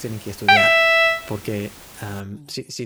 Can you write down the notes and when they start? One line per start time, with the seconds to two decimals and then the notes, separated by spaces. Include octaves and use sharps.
0.48 G5
0.57 E5